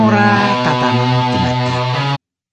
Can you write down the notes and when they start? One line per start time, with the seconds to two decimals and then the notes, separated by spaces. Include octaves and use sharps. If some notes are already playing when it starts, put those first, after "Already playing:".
Already playing: A2
0.36 B2
1.94 C#3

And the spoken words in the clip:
ora tatanan dumadi.